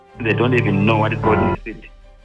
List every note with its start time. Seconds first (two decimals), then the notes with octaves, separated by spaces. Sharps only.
0.16 A1 D3
1.23 F#1 G3 F4